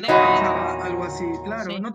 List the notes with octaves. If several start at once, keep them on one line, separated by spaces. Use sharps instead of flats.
E2 A#2 F#3 D#4